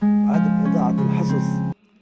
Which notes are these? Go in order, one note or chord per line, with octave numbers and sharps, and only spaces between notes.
G#3
F3
C#4
C#3
C4